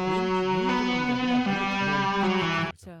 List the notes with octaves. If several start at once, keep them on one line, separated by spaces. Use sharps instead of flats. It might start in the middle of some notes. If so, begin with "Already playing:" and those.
Already playing: F#3
B3
G3
F#3
E3